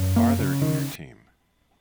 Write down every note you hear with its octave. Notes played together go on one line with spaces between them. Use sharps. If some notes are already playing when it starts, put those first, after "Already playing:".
Already playing: F#2
A#3
C#3
D#3